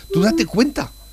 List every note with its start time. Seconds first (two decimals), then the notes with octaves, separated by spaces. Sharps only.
0.10 G4
0.29 E4